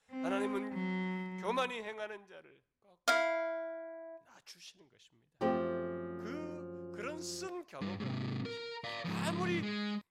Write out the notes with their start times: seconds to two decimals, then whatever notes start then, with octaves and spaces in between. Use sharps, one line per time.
0.10 C4
0.73 F#3
3.08 E4 F5
5.41 F#2 F3 A3 C4 F4 G4
7.81 G2
8.00 G#2 C3
8.45 A#4
8.84 D5 F5
9.05 G#2 F3
9.63 G#3